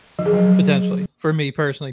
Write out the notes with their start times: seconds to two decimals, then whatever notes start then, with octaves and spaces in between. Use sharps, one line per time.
0.19 F3
0.26 G#4
0.33 F#3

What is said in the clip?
Potentially for me personally.